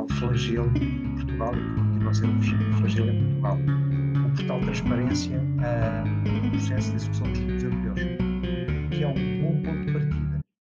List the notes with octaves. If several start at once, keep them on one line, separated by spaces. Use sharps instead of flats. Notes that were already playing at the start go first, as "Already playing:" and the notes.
Already playing: C#4
C#2
B2
C#2
D4
B2 C#4
C#2
B2
A1
G#2
A1
G#2 B3
A1
A3
G#2
F#3
D2 F3
C#3
D2
C#3
D2
C#3
C#3 F#3
F1 G#3
F1 B3
F2 D4
C#3
F1
G#1
G#2
G#1 G#3
A3
B3
G#2 C#4
G#1 A3
G#2
B1 F#3
B2
B1
B2 F3
B1 F#3
B2 F3
D2 D3
D3 F3
D2 F#3
D3
D2
D3
D2